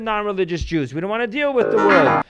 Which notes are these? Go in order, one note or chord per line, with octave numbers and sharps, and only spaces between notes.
G#1
G#2
G#3 B3 C#4 F4
G2 B2 D#3 E3